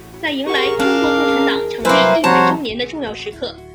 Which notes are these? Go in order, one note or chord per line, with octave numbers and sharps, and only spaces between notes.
G4 G#4 A#4 F#5 C#6
C#4 D4 F5
C2 F#3 A#3 E4 B4 C5 G#5
F3 G3 C4 F#4 C5 C#5 A5 A#5